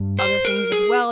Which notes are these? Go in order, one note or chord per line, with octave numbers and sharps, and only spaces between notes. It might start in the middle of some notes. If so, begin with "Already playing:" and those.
Already playing: G2
C5
A#4
G#4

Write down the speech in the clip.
other things as well.